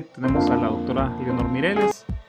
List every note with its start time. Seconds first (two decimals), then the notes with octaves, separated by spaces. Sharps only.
0.24 C4
0.34 F2 D3 A#3
1.29 C4
1.76 G#4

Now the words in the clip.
tenemos a la doctora Leonor Mireles,